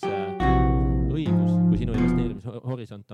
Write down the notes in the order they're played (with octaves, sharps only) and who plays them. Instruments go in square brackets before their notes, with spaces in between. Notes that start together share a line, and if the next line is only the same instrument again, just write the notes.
[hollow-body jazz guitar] F#3 G4
[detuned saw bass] A#1 [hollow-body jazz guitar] C3 E3 F#4
[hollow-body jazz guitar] G#2 [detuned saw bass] F3
[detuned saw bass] F1
[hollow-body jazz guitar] B2 F3